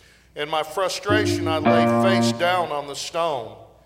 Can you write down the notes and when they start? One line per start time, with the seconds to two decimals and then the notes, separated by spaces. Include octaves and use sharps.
1.09 G2 D4 F4
1.66 A#2 D5 F5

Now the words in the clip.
In my frustration, I lay face down on the stone